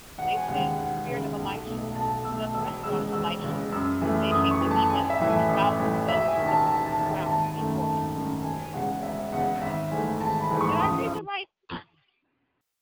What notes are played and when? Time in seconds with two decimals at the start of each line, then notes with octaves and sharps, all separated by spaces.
0.18 E1 F#5
0.37 G#5
0.48 D#2 C#3 G#3 F#5
0.77 E1 F#5
1.07 D#2 C#3 G#3
1.37 B1
1.66 B2 A3
1.95 B1 A5
2.25 B2 A3 E6
2.54 E1 E6
2.84 E2 C#3 G#3 E6
3.13 E1 E6
3.43 E2 C#3 G#3
3.72 F#2 E6
4.02 E3 A3
4.31 F#2 D#6
4.51 C#6
4.61 E3 A3
4.71 A5
4.90 A1 G#5
5.10 E5
5.20 A2 E3 A3
5.30 G#5
5.49 A1
5.78 A2 E3 A3
6.08 E1 E5
6.28 G#5
6.37 D#2 D#3
6.48 A5
6.67 E1 A5
6.87 A5
6.97 D#2 D#3
7.06 A5
7.26 G#1 A5
7.55 F#2 D#3 A3
7.85 G#1
8.15 F#2 D#3 A3
8.44 E1 G#5
8.73 E2 C#3 G#3 F#5
9.03 E1 E5
9.32 E2 C#3 G#3 F#5
9.62 G#1 E5
9.91 G#2 E3 A3 G#5
10.21 G#1 A5
10.40 B5
10.50 G#2 E3 A3
10.61 C#6
10.80 C#2 D#6